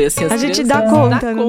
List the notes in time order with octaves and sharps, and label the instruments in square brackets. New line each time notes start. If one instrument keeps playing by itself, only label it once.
[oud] C#4
A3
A#2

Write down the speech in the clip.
E, assim, a gente dá conta, dá conta.